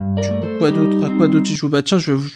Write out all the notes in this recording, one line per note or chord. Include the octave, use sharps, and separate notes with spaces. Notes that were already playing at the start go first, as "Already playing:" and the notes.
Already playing: G2
A#4 D5
A3
A4 C5
G3 D#4 G4
G3 C4 D#4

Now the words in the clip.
du coup, quoi d'autre À quoi d'autre j'ai joué Bah, tiens, je vais, vous- je